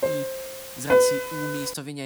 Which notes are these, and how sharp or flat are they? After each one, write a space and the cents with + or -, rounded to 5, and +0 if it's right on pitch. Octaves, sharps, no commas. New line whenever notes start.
C5 +15
B4 +25